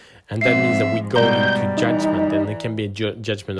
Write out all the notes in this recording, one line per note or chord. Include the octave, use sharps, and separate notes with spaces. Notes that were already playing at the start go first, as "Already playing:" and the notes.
G#2 F3 C4 E5 C7
G#2 B2 G3 D5 A#5 G6
E3 D#4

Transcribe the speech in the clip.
And that means that we go into judgment, and it can be a ju judgment